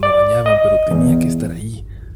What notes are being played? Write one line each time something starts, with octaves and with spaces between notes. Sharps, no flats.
D5
D#5
E2